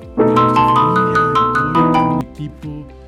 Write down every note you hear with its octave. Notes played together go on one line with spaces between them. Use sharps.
B2 A3 D#4 A4
C6 E6
A5 C6
C6
B5 D#6
D#6 F#6
D#6 F#6
C6 E6
D#6 F#6
E3 B3 D#4 B5 D#6
G5 B5